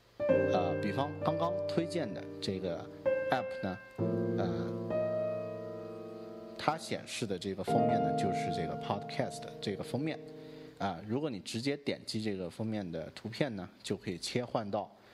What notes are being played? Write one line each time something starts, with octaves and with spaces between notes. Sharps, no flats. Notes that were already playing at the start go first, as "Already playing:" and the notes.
D5
G2 D#3 G3 C5
D5
C5
A2 F3 A#3
D#5
C3 D#3 A3 F5
D#5
F5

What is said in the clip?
呃，比方刚刚推荐的这个 app 呢，呃，它显示的这个封面呢，就是这个 podcast 这个封面。啊，如果你直接点击这个封面的图片呢，就可以切换到